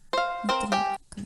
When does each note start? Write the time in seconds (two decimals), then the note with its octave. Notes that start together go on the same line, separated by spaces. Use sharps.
0.13 C5 F5
0.49 C4 A#4 C5
0.72 G4 G5 G#5